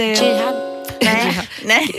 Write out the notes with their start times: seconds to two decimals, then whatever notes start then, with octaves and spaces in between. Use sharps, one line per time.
0.17 C#4 F4 F#4 G#4 B4 C#5